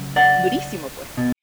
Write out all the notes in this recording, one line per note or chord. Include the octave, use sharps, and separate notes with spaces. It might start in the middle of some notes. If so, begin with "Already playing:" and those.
Already playing: C#3 F#3
D5 F#5
B2